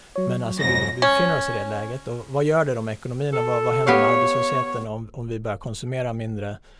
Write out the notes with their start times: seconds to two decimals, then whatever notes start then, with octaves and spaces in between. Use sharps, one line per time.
0.16 F#3 C#5
0.57 F2 G#2 A#6
1.02 C#4
3.33 A4
3.87 B3 G4 C#5 F5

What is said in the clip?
Men alltså vi, befinner oss i det läget och vad gör det då med ekonomin och vad, vad händer med arbetslösheten om, om vi börjar konsumera mindre?